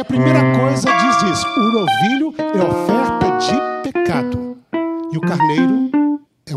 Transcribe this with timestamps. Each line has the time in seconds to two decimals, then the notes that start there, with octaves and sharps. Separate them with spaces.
0.16 C3
0.87 E4 C#5 F5 D6
1.87 G5
2.39 D#4
2.61 F3
2.89 A#3
3.21 F#4
3.49 D#5
3.95 F4
4.14 B3
4.74 E4
5.23 F3
5.40 A#5
5.58 C4
5.94 D4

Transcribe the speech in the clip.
a primeira coisa diz diz: o novilho é oferta de pecado e o carneiro é